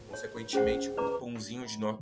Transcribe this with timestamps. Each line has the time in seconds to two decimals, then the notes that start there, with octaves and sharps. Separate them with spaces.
0.13 C#5
0.53 C#4 G#4 C5 F#5
0.97 B4 D5 A#5 D6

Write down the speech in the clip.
Consequentemente, o pãozinho de, no...